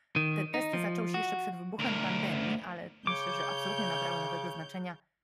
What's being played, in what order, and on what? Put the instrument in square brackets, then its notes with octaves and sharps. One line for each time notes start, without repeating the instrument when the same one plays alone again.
[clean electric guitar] D#3
D#4
F3
F#4
[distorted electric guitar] D2 A#4
[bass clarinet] C#3 [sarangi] C#5 [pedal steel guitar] D6 [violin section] G6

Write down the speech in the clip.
Te testy zaczęły się jeszcze przed wybuchem pandemii, ale myślę, że absolutnie nabrały nowego znaczenia